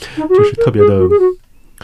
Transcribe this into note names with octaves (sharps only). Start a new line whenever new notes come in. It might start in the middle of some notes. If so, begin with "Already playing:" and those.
D#4
F#4
G#4
A#4
G#4
F#4
G#4
F#4